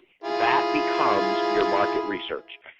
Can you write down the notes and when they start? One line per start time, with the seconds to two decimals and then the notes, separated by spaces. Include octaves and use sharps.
0.24 E4 F4 G#4